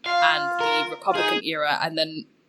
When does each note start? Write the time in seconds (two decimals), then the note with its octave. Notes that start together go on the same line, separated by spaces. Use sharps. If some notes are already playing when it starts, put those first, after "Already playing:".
0.06 F4 F5
0.61 A#4
1.09 F4
1.15 D#4 G#4